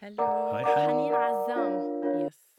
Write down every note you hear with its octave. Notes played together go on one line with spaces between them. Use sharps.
A#4 D5 F#5 A#5 D6
A#4 D5 F#5 A#5 D6
A#4 D5 F#5 A#5 D6
D4 F4 A#4 C#5 F5
D4 F4 A#4 C#5 F5